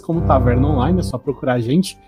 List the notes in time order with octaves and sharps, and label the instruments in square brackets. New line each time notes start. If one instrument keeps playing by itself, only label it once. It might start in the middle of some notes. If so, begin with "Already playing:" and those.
[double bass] C2 G2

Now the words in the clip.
como Taverna Online, é só procurar a gente.